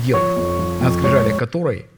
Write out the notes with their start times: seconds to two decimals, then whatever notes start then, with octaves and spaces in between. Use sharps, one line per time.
0.14 F3 C#5 C#6
0.37 F2
0.59 F3
0.81 F2
1.04 G#3 C#5 C#6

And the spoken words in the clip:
дел– на скрижалях которой,